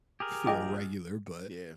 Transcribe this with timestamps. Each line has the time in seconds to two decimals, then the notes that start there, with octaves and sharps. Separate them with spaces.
0.20 G4 G#4 A#4
0.46 A#1 D#5 G5 D6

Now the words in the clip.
feel regular, but Yeah.